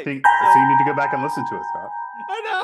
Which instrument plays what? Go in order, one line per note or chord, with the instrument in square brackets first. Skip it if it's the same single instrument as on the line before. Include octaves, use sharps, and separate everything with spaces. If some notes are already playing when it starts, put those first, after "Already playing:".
[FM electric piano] G5 G#5 A#5 B5 G6